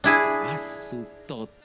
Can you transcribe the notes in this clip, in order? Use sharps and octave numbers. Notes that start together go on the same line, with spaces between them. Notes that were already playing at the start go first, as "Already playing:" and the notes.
D4 E4 G#4